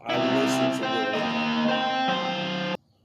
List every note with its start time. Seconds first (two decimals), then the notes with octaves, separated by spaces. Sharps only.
0.10 C3 E4
0.83 C5 G5
1.14 A#3 D#5
1.69 C5 G5
2.08 F#3 C5